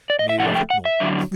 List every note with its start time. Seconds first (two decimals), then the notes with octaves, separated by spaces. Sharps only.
0.10 D5
0.19 D#5
0.29 E5
0.39 C3 F3 A3 D4 F#5
0.55 G5
0.70 F#5
0.85 E5
1.00 F#2 D3 F#3